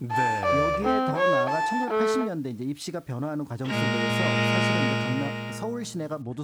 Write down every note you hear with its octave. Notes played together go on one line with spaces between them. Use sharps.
A5
D5
C4
C#5
A5
A3
A#2 G#3 A#4